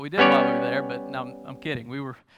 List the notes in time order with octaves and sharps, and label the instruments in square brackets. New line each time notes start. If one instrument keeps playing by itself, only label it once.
[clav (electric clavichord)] G3 B3 C#4 C#5 D5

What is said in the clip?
we did while we were there, but no, I'm, I'm kidding. We were,